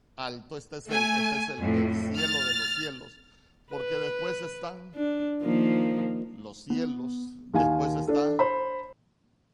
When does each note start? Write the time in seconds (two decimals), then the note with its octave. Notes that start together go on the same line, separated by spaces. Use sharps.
0.88 A3 G#5
1.58 F2 A2
2.18 F6 A6
3.73 B4
4.95 D4
5.42 D#3 F3 A#3
6.70 B3
7.54 D#2 D#3 F5 G#5
8.08 D4 A4
8.39 C5 B5